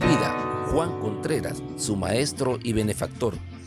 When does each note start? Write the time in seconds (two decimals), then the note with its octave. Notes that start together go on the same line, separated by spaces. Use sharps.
0.01 B2 D3 D#4 D#5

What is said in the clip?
vida, Juan Contreras, su maestro y benefactor,